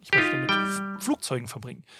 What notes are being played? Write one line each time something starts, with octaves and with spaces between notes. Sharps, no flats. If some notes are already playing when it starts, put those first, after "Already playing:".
G4
D#4 F4
G3 G5